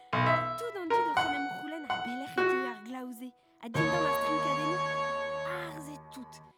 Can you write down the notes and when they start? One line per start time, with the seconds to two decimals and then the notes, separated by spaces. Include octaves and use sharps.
0.13 B1
0.26 E5
0.90 A#4
1.17 F#5
1.90 F#5
2.38 F#4
3.75 D#2 C#5